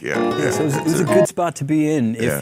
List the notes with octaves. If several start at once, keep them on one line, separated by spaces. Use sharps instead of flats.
G3 A#3 D4 F4 G#4
F#4
G#2 G#4
G#5 A#5
D4
G#3 D#4 F4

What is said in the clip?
Yeah. yeah, so it was, it was a, good spot to be in if Yeah.